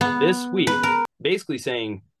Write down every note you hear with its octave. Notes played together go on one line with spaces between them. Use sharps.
B3
B4
A#4